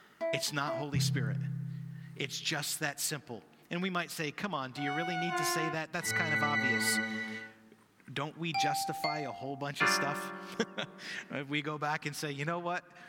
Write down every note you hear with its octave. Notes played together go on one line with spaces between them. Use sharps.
E4
A5
E4
C3 E3
F#5
F4
A2 F#6 B6 C#7
G5
F5
F#3 G3 D4 F4 D5